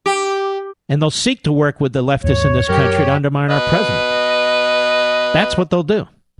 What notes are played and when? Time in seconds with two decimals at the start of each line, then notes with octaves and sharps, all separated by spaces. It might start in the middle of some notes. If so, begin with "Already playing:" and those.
0.06 G4
2.24 D#2 G#2 C#5
2.69 F#2 F#3 G4 A#4
3.49 B2 B4 D#5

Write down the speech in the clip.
And they'll seek to work with the leftists in this country to undermine our president. That's what they'll do,